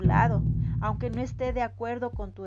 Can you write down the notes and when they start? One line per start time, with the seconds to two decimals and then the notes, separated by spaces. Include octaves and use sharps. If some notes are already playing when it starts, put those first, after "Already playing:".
0.04 B1 A#2 D#3 E3